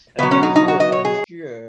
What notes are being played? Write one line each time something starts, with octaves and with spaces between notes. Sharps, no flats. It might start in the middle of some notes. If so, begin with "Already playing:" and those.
B2 F#3 B3
C#4
D#4
D#4
F#4
D#5
C#5
G#4